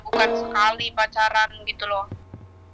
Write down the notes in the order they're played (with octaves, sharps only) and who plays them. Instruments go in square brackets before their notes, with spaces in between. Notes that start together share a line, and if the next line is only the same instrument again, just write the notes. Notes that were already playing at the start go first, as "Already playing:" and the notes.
[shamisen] A#3 E4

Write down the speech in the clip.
bukan sekali pacaran gitu loh